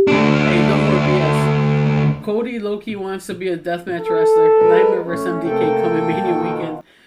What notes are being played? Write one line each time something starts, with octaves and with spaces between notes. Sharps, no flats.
D2 D4
A4
G#3 A#4 B4
A3 C#4
C3 A3 A#3 A4 G5
B2 D#3 F4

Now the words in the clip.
Hey, no more BS. Cody Loki wants to be a deathmatch wrestler. Nightmare vs MDK coming Mania weekend.